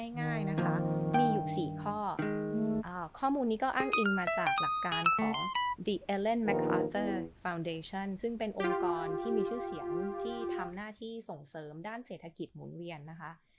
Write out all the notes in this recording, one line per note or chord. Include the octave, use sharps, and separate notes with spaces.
D#3
F2 A#2 F3
G2 G5
D#3 G#3
A3
G#4
D#6
F6
E5
G5
D#6
G#4
E6
A3
C6
B5
A#1 D#2 D#3 F3 B3 A#4
E2
F4 G4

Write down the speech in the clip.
ง่าย ๆ นะคะ มีอยู่ 4 ข้อ อข้อมูลนี้ก็อ้างอิงมาจากหลักการของ The Ellen MacArthur Foundation ซึ่งเป็นองค์กรที่มีชื่อเสียง ที่ทำหน้าที่ส่งเสริมด้านเศรษฐกิจหมุนเวียนนะคะ